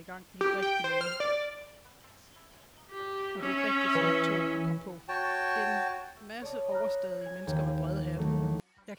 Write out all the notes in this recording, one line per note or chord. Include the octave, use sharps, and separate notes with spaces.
G4
G5
C5
F6
D5
G4
C#4 E5
E3
F#4 C#5 G5 A5
C#5 D5 A5 D#6
A#5 B5 F6 F#6
G#5 G#6
D#2 G5 G#6
D#3 F#3 A3
E3